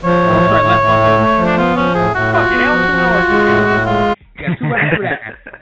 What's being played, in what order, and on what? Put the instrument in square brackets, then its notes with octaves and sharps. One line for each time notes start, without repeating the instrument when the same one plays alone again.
[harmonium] F3 [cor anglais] C#5
[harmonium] A2
A2
A2
A2
A3
A3
F3
[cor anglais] D4
[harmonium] B3 [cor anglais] F4
[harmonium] F3 [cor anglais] C#4
[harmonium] A2 [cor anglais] G#4
[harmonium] A2 [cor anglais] F#4
[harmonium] F4 [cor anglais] F#4
[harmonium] B3
F3
F3
F4
G#3
A2
A2
[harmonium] G#3 [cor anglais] F4